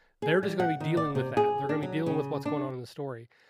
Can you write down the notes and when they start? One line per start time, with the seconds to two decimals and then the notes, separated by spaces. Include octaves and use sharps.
0.22 G#4
0.43 G3
0.60 F#5
0.80 D#3
0.97 D5
1.15 C3
1.37 G#4
1.69 D4
1.83 F#3
2.06 C#3
2.45 D4